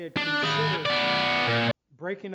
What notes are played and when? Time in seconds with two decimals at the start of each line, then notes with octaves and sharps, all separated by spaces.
0.17 D4
0.44 G#4 B5
0.86 B3 D5
1.47 A#2